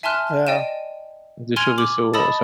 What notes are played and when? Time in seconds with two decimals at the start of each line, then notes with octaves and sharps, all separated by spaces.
0.03 E5 G#5 A5 C6 F6 F#6
0.47 D5 D#5 G5 D#7 E7
1.56 G#5 C6 F6 G#6 D#7 F7
1.78 D6 F#7
2.14 D#5 A5 B5 D#6 E6 A6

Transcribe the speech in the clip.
É. Deixa eu ver se, eu, se